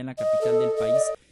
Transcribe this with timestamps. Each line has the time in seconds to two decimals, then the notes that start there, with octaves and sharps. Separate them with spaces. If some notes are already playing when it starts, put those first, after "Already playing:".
0.18 D#5
0.41 A4
0.76 D#5
0.95 D5